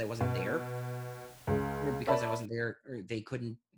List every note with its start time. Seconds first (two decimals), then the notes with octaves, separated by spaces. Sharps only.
0.21 B2
1.47 C#2 C#3
2.07 A#4 C#5 D5 E5 A5 B5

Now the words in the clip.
I wasn't there, or because I wasn't there, or they couldn't